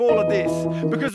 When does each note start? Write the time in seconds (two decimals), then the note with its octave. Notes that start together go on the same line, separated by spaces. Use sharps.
0.09 E2 D#5
0.28 E2
0.46 E3
0.65 E3
0.83 D#3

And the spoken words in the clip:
all of this because